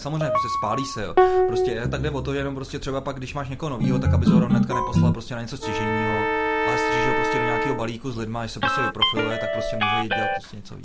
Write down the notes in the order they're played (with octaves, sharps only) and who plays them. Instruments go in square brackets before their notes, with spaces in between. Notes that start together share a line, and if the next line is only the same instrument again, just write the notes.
[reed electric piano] D#5
C#6
F#4
C2
[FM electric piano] C#3 G3 C4
F2 C#3
E3 F3 G#3 A3 C4
C3 G3 G#3 A#3
F#4 C5 B5 C6
G2 E3 A#3
[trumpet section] D#4 A4
[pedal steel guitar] C#4 C5 E6
C6
D4 A#4
D5 E5
G#4 F#5 G#5 D6
B4 C5 D5 G5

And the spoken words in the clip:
Samozřejmě, prostě spálí se, jo. Prostě tak jde o to, že jenom prostě třeba pak, když máš někoho nového, tak aby ho hnedka neposlal prostě na něco stěžejního, ale stříží ho prostě do nějakého balíku s lidma, když se prostě vyprofiluje, tak prostě může jít dělat prostě něco víc.